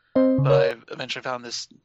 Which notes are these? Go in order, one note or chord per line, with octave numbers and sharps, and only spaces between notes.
C4 C5 D#5
C#3
A#4 C#5